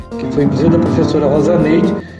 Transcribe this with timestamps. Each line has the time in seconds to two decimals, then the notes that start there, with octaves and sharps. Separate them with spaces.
0.11 A#3
0.23 C3
0.33 A#2
0.46 G2
0.57 F2
0.68 G2
0.79 A#2
0.90 C3
1.02 D3
1.14 F3
1.25 G#3
1.36 G#3
1.47 G#3
1.59 A#3
1.71 G#3
1.82 G3